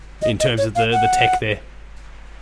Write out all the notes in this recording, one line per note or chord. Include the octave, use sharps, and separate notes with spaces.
D#5
D#5
C#5
F5
F#5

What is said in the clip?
in terms of the the tech there.